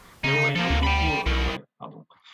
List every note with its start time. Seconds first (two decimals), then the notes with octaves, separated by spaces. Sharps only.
0.24 C#3 D#4
0.56 F3 A#3 A4
0.70 D2
0.83 G5 B5
1.26 B1 E4 A#4